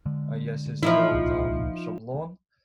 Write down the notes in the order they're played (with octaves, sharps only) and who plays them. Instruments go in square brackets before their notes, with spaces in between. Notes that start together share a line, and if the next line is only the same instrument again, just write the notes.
[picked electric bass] D3 G#3
[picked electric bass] E3 [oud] F3 D#4 E4
[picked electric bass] D1 C2 A#2